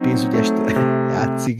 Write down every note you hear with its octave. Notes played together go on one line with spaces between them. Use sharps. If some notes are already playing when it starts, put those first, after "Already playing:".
Already playing: F#3 C4 D#4
A3
C3
C3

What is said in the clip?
pénzügyest játszik,